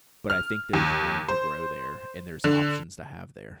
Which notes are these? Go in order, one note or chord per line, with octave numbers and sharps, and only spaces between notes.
F6
D#2
C5
D3